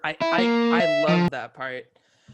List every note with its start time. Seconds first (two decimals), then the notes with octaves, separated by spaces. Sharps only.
0.22 E4
0.38 A#3
0.80 E5
1.08 F3